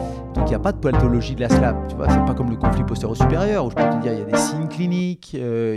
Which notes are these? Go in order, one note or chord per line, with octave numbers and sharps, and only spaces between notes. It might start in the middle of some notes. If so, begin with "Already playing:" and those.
Already playing: C2 A#2 F3 C4
A#1 G#2 D#3
A#1 G#2 D#3
D2 D3 G3 C4
D2 D3 G3 C4
G1 F2 C3 G3
G1 F2 C3 G3
D#3 A#3 D4
D#3 A#3 D4